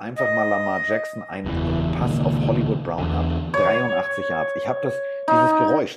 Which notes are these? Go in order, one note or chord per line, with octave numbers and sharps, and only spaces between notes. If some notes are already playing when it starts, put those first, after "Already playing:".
D#5
F#1 E2 G#2 E3
C#2 A#2 D#3
E2 D3
C#5
D#4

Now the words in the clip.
einfach mal Lamar Jackson einen äh, Pass auf Hollywood Brown ab. 83 Yards. Ich habe das, dieses Geräusch,